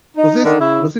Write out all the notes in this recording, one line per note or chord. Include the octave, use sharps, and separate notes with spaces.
D#4
D3 D#3
C#3 E4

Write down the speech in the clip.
Entonces, no se